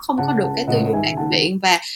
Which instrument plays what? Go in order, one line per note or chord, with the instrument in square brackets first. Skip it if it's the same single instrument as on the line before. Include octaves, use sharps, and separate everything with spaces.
[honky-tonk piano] C#3 [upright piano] F#5 A5
[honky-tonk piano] C#2 [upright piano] F#5 A5
[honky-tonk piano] C#2 [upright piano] D#5 F#5
[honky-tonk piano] D#3 [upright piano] E5 G#5
[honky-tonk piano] D#2 [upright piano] F#5 A5